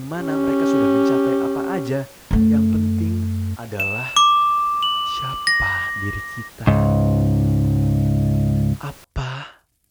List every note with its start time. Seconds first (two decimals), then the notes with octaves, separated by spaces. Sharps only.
0.19 C#4 G4
2.31 F#2 A3
3.80 E7
4.17 D6
4.83 F#7
5.47 A#6
6.67 C#2 G#2